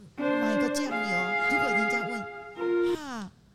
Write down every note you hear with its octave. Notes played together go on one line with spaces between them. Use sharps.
D4 C5
G#4 F5
F4 A#4